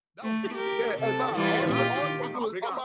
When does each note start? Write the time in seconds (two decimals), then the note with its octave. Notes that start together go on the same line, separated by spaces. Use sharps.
0.23 A3
0.54 G4 A#4
0.97 C3 A4
1.34 E3 G3 F4
1.70 A#2 F4 G4
2.00 D#3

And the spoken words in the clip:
That was beautiful. Yeah, hey. Bob, I'm all you, honest all you you, do is, Big Bob.